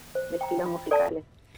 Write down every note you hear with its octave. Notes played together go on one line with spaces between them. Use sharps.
C5
G5 A#5
F4
A4 D5 A5